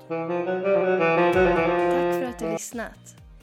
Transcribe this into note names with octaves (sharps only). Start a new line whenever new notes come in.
E3
F3
F#3
G3
F3
F#3
E3
F3
F#3
F3
E3
F3
E3